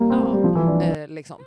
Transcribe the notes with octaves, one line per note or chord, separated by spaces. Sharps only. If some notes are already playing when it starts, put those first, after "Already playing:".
Already playing: G3 A#3
C4
A#3
G3
F3
E3
D4